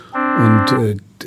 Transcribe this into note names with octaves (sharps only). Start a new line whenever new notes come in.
C4 D4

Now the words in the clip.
Und äh,